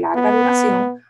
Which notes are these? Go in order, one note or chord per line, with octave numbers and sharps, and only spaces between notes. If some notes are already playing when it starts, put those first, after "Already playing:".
B3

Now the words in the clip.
larga duración,